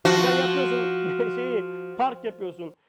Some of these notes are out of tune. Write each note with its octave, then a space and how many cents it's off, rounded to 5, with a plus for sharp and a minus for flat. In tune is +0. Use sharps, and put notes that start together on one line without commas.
F3 +0 F#4 +0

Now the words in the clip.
Sen yapıyorsun şeyi park yapıyorsun.